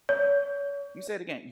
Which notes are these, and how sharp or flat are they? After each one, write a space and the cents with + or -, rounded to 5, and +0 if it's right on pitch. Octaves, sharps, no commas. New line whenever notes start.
C#5 +35